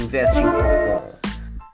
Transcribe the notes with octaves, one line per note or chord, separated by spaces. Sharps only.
E5
D4
F4
A4
D#5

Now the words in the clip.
investing.com.